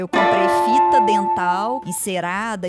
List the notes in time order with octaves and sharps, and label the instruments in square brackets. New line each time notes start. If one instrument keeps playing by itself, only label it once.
[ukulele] F4 D5 E5 [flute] A5